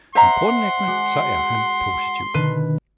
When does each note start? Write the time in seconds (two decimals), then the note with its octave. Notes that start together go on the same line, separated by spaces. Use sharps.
0.15 C5 D5 E5 F#5 A#5 C6
0.87 G#3 F#4 D6
2.34 B2 D3 D#3 B4